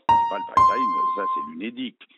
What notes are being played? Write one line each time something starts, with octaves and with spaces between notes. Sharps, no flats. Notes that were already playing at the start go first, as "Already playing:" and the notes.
A#5
C6